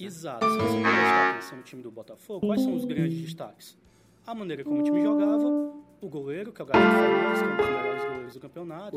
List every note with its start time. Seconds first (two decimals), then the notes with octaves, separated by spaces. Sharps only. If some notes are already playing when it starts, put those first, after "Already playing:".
0.41 A3 D6 D7
0.59 A2 A#3
0.85 F#2
2.43 G#3
2.57 C4
2.72 B3
2.98 E3
4.67 D4
6.74 G3 A3 F4
7.59 G#4 D#6